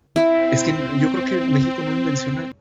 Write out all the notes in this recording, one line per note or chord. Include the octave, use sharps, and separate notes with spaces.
C4 E4 E5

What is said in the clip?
Es que yo creo que México no dimensiona